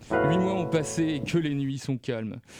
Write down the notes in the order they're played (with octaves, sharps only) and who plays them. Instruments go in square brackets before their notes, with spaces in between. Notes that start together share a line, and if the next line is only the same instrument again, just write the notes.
[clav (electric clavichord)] E2 A2 F#4 B4 F5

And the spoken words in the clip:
Huit mois ont passé et que les nuits sont calmes.